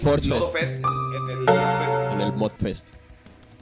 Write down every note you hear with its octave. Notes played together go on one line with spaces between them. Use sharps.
D#2
C3
D6 D#6
F#3 A4 F5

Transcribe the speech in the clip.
Force Lodo Fest. En el Force Fest. En el Modfest.